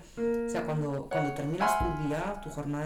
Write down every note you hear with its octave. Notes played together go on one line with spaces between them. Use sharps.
A#3
C#5 F#5
E5 F#5 G#5 B5 C6 F6